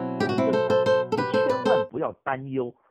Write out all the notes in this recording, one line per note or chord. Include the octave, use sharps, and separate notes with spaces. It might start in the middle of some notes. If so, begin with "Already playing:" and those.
Already playing: B2 F#3 C4 E4
G4
F#4
C4 E4
A4 C5
A4 C5
A4 C5
A4
G4 B4
A4 C5
B4 D5
A4 C5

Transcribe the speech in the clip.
这很正常。就千万不要担忧